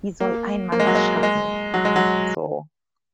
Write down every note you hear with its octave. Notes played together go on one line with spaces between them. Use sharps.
A#3
A#3
G#3
F#3
G#3
A#3
G#3
F#3
G#3
F#3